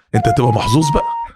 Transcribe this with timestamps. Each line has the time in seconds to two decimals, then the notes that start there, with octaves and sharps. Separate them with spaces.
0.15 F#5
0.22 F5
0.41 G#5
0.61 B5
0.81 A#5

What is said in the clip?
أنت تبقى محظوظ بقى.